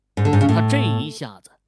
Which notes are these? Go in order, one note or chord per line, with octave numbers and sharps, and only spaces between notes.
G#2
D3
G#2
C#3
A2